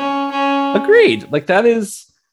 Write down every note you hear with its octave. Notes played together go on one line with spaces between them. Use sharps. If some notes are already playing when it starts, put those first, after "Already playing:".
Already playing: C#4
C#4